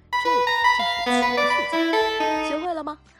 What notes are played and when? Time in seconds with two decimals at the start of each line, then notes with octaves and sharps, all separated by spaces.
0.13 B5
0.25 B4
0.47 A#5
0.64 B5
0.80 F5
1.06 B3
1.22 B4
1.37 D5
1.50 B5
1.72 E4
1.93 A4
2.20 D#4